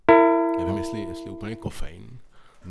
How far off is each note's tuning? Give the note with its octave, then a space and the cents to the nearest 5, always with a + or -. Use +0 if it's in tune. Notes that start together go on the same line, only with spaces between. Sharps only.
E4 +15 A#4 -35